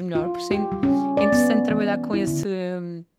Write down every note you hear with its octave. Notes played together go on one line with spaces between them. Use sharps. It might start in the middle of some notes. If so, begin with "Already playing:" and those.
F4
G4
G3
C#4
D5
B3
E3
E4
D3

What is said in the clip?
melhor. Por isso é interessante trabalhar com esse,